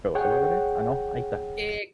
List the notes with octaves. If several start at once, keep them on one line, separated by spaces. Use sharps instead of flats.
G#4 C#5 F#5 G5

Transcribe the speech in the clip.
pegó Salvatore? Ah, no, ahí está. Eh,